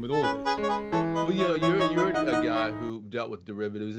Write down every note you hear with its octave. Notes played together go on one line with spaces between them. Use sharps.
A4
C#4 G#4 B4
G#4 B4
G#3
C#5
G#4 B4
E3 A4 C#5
B4 D#5
C#5 E5
E3 C#5 E5
D#4 C#5 E5
E4 B4 D#5
D#4 D#5 F#5
E5
D#4 D#5 F#5
C#5 E5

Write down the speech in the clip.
with all this. Well, you know, you're you're a guy who dealt with derivatives.